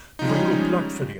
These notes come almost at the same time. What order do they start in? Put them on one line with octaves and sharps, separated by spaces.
D#4 F3 G#3 G3 C#4